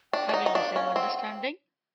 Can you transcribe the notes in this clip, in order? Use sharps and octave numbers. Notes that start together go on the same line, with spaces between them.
D4 G5
D4
D#4 F#5
D#4
D4 F5
C#4 F5
C4 F#5
G5